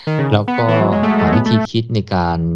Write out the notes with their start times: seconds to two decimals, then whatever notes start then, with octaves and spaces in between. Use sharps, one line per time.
0.07 D#3
0.18 C#3
0.48 B3
0.68 E3
0.80 F#3
0.92 G#3
1.03 A3
1.18 G#3
1.32 B3
1.45 A3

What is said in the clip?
แล้วก็หาวิธีคิดในการ